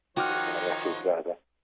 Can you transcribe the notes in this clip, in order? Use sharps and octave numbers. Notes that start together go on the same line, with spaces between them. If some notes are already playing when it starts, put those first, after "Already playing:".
D#3 F3 D#4 F#4 C#5 G5 D6 F6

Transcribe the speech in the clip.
eh, de manera sesgada